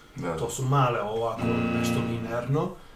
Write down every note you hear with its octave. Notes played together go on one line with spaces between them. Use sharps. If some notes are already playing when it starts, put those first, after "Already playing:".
F2 A#2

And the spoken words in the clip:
Da, To su male ovako, nešto linearno.